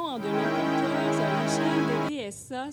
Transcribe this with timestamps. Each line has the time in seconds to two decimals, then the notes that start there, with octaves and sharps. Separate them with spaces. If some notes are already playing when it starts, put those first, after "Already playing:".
0.14 D#3 G#3 C#4 E4 G5
1.04 G5
1.48 G#5